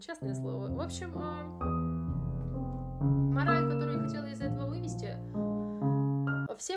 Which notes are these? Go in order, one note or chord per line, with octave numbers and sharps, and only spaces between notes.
C3
F2
F3
E2 D#6
F1
C4
C#2
A#3 E6
A2
A#1
F3
G#3
C#3
F6